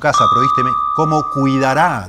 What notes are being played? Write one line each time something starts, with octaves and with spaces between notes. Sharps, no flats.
D6 D#6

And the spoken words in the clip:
casa, proísteme, ¿cómo cuidará